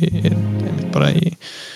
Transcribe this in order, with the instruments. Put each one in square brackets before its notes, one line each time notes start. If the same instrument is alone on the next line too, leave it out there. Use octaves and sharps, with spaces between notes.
[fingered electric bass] G#2 [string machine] C3 F3 G#3 D#4